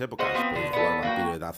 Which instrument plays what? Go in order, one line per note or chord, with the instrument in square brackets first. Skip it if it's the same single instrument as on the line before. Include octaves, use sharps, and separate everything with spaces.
[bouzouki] C#3 F#4 C5 D#5
F3 B3 C4
B2 D3
B3 A4
A#3 F#4 G5